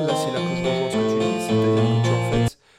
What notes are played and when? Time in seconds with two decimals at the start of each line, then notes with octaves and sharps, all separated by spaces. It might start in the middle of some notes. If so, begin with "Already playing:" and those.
Already playing: D#3
0.08 C4
0.37 F3
0.64 C3
0.93 A2
1.20 F3
1.49 A2
1.77 A#2
2.04 F3
2.32 A#2